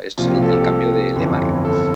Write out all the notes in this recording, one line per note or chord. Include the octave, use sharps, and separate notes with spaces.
C2 A#2 F3 F4
G4
A4
G4
G1 F2 E3
A4